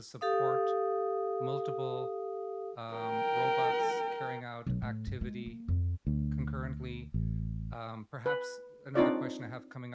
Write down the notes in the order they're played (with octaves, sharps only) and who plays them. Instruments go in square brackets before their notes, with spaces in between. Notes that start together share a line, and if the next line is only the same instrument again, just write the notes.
[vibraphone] G4 A4 F5 D#6
[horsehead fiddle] A#4 G5
[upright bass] B1 F#3
A2
G2
G#3
A#3
F2
[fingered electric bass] D2
A1
[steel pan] B4
C4 D4 D#4 F4 C#5 D5